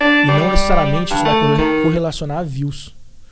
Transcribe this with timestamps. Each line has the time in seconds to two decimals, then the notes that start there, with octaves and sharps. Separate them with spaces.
0.01 D4
0.28 G3
1.11 G2
1.25 A3
1.58 D#3